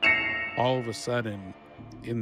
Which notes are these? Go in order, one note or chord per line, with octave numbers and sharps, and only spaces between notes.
A#6 C7 C#7 E7 F7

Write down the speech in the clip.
all of a sudden, in